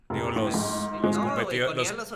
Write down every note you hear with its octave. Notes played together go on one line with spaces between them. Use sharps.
F1
A2
G#2
G#3